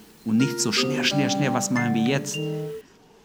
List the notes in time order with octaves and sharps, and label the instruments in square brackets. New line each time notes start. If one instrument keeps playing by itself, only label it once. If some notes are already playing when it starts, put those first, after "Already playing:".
[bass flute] F4 [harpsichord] A#4
[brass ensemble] A1 F#4 C5 [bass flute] B3 [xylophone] G4 D#6
[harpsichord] G3 [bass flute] C#4 [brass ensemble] G5
[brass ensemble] D3 [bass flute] F#5 [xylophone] A6 C7
[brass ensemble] D#3 [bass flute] A4 [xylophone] F7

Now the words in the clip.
und nicht so schnell, schnell, schnell, was machen wir jetzt?